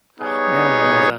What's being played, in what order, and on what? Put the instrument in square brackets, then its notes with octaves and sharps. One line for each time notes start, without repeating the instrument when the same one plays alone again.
[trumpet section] G3 B3 D#4 G#4 C#5